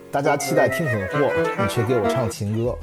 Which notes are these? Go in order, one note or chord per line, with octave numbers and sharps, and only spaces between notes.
C#3 F#5
F5
C3
D#5
E5
D#5
C5
C#5
B4
D3 C5
B4
E3
A4
G3 G4
F#4
F4
A#3 E4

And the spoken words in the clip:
大家期待听狠货，你却给我唱情歌。